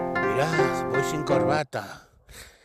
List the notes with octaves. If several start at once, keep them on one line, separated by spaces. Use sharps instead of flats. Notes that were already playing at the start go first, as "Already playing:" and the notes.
Already playing: C3 F3
F4
G4
F4
C3 F3 G4
F4
G#2 F3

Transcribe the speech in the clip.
mirad, voy sin corbata